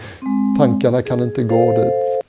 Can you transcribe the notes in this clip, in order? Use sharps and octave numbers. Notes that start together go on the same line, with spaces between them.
G#3 C4
G#4
A4 C5 F5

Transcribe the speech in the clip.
Tankarna kan inte gå dit.